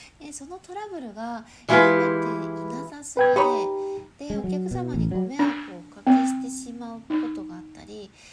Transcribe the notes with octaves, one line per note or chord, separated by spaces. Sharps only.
E3 G#3 E4 F4 G4 B4
B4 G5 G#6
D#4 G4 B4 C#5
G#3
F#3
B2
A1
F#3
D4
C4
D#4